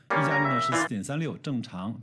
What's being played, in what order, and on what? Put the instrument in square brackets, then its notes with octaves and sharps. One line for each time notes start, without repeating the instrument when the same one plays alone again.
[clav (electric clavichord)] G3 A#3 C#4
[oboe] A#5
E5
[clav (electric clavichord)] E3 F4 [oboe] D5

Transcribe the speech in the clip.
溢价率呢是四点三六，正常。